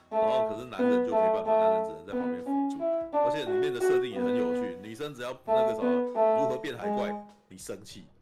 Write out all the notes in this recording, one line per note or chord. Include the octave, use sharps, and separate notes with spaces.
A3
B3
A3
A3
B3
C#4
E4
D4
F#4
F#4
B3
A3
B3
A3
G#3